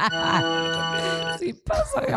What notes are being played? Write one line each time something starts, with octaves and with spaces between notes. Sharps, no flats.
E3 F#6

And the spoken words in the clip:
no le cambié. Sí pasa,